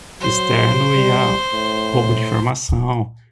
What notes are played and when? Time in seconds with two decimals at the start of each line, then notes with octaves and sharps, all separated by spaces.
0.20 F#3 C5
0.95 G3
1.52 A2